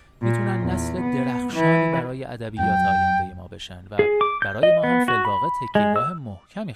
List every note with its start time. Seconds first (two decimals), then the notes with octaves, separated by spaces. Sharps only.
0.23 A#2
0.60 E2
1.01 B3
1.54 E3
2.59 F2 F#3 G5
3.99 G#4
4.21 D6
4.42 G6
4.63 D#5
4.83 B3
5.08 F#4
5.25 B5
5.75 G#3
5.96 E6